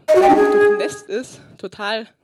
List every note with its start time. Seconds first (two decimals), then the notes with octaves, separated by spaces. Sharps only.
0.08 D#5
0.15 F#4
0.22 G5
0.29 D4
0.36 G#4